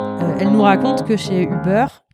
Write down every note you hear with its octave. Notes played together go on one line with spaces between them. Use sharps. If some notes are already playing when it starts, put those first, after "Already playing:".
Already playing: G#2 C4
G3 C#4
C#3 C#4
C4
G#3 D#4
C4
D#2
C#3 G#3
D#2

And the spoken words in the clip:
elle nous raconte que chez Uber,